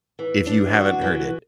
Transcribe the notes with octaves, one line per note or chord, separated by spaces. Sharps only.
E3
D4
F#4
E3